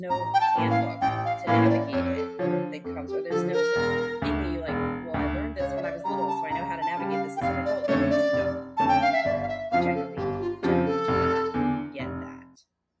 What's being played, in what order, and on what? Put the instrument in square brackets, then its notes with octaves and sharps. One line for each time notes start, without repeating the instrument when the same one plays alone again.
[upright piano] A1 [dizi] A#5
[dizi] G5
A5
[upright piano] A2 E3 A#3 C#4
[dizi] F5
[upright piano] A1 [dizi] G5
[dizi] F5
[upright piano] A2 E3 A#3 C#4 [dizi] F5
[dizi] C#5
D5
[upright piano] F2 [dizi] C#5
[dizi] A4
[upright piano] F3 [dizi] C#5
[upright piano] D3
[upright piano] F2 [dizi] A4
[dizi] G4
[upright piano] D3 F3 [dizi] A4
[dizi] A#4
[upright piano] E1
D2 D3
E1
D2 D3
[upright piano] C#2 [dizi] C#5
[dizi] E5
D5
[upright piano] C#3 G3 [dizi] A#5
[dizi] A#5
A5
[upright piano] C#2 [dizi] A#5
[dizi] A5
[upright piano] C#3 G3
[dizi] F5
G5
[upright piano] F1 [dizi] F5
[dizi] D5
D5
[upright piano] F2 D3 A3 C#4 [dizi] C#5
[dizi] D5
[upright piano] F1
[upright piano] F2 D3 A3 C#4 [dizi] A5
[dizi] G5
F5
E5
[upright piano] G1 [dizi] D5
[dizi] F5
E5
[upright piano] F2 C#3 F3 [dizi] F5
[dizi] A4
[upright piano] G1 [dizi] G4
[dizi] G4
F4
[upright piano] F2 C#3 F3 [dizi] G4
[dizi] A4
[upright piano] F1
E2 D3
F1